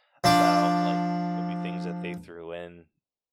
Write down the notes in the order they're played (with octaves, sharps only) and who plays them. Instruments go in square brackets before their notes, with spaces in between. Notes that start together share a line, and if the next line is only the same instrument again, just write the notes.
[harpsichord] F3 D4 D5 D6